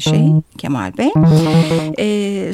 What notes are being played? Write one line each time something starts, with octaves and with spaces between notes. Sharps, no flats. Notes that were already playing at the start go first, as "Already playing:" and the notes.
D#3
D#3
E3
D#3
E3
D#3
E3
D#3
E3
D#3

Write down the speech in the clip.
şey Kemal Bey. E,